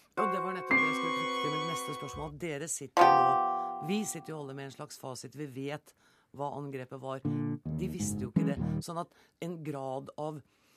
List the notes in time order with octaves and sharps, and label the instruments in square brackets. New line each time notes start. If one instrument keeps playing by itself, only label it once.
[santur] F#4 C5
[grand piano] C4 [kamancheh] B4 C#6 [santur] D6 [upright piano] C7
[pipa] F3 B3 G4
[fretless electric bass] A#2 D3
D#2
F#1 G#2
E3 F#3 G#3 C#4
D#2 A#2 D#3 G3